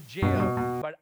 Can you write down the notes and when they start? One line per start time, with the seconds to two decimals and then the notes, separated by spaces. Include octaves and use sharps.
0.22 G2 B2
0.31 F#2
0.35 G2 B2
0.57 B2